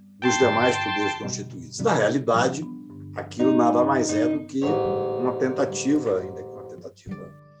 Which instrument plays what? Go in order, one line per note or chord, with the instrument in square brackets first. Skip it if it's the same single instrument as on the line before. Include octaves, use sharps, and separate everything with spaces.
[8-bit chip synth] G5 A5 C6
[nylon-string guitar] D#4
D#4
[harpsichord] A1 G#2 C#5